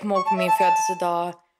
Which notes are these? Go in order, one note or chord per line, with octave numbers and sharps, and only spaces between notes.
C#6
A5
E5
A5
A5